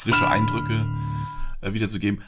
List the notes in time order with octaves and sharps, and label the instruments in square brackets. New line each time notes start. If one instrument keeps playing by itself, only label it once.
[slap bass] D1 D4 [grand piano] B5 F6 E7